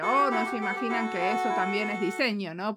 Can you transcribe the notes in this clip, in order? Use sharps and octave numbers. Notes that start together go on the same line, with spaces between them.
B3 F#4 A4
G4
E4 F#4 A4
G4
B3 A4
G4
E4 F#4 A4
B3
E4
B3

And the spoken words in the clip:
O no se imaginan que eso también es diseño, ¿no?